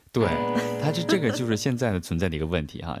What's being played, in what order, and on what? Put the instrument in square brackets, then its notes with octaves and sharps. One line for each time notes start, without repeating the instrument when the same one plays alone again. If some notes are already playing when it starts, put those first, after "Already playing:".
[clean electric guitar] A#2 G#3 D4 [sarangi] B3